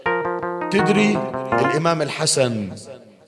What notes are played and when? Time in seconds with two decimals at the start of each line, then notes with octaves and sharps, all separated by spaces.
0.06 F3 A#4
0.25 F3
0.43 F3
0.61 D#4
0.79 D#3 F#4
0.97 C3
1.15 C3
1.34 C3
1.52 A#2 F4
1.64 F4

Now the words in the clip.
تدري الإمام الحسن